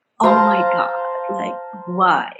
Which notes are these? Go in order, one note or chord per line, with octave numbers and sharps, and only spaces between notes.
C5 F5 A5 A#5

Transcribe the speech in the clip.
oh my god like why?